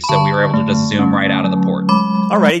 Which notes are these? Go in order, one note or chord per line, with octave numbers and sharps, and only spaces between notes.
B5
D3 A5 C#6
A3
C#4
F#3
G#3 B5 D6
G#3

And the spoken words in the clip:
so we were able to just zoom right out of the port. Alrighty,